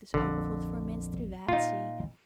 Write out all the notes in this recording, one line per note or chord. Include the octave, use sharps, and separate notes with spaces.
A#1 F2 D3
A#2 D#4 F4